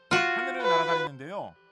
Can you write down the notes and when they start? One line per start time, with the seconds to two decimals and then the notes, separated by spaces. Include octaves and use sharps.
0.11 F4 F#4
0.62 B4